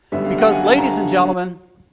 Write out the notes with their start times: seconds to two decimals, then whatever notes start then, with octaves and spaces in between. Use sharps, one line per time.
0.12 F#2 D3 G3 B3 E5
0.25 F5
0.38 F#5
0.51 G#5
0.64 A5
0.78 A#5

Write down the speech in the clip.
Because, ladies and gentlemen,